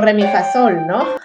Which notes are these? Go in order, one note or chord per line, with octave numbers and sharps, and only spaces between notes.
C#5 D5 F#5 G5
D4 C5 C#6